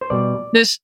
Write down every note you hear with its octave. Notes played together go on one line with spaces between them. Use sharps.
C5
B2 G3 D5